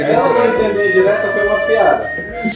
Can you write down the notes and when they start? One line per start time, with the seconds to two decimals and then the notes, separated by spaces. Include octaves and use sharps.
0.12 A#4
0.43 B4
0.74 D#5
0.98 B4
1.07 D5
2.00 D#5
2.32 F5